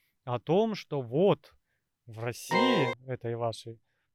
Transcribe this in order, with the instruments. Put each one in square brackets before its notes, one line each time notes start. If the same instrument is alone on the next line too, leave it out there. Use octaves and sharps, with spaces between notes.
[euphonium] B2 [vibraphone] A#4 G5 B5 [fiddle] C5 [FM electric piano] A#5 C7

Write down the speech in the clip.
о том, что вот в России, этой вашей,